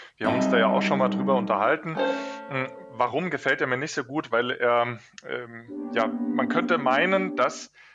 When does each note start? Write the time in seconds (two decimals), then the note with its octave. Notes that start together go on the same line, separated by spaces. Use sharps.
0.24 F#2 E3 G3 C4 D#4 A4 E5
1.95 A3 C#4 C5
5.68 A#3 B3 D4 G4 C#5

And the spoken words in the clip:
Wir haben uns da ja auch schon mal drüber unterhalten. Ähm, warum gefällt er mir nicht so gut? Weil er, ähm, ja, man könnte meinen, dass